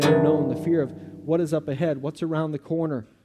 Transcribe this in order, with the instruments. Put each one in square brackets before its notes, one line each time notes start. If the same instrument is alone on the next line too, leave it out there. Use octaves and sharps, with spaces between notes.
[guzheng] E2 G2 D#3 E3 F#3 D4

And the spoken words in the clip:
unknown, the fear of what is up ahead, what's around the corner,